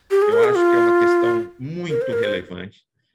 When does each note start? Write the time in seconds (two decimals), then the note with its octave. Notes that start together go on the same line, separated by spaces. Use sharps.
0.11 G4
0.22 G#4
0.32 A#4
0.44 G#4
0.55 F4
1.90 A#4
2.02 C5
2.13 A#4
2.24 C5